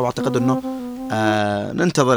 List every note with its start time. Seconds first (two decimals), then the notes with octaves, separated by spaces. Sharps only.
0.16 B3
0.40 C4
0.62 C4
0.79 B3
0.97 C4
1.14 E4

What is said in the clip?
وأعتقد إنه آه ننتظر.